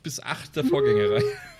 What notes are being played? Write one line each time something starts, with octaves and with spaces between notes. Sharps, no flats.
C4
F4
G#4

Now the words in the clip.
bis 8 der Vorgängerei.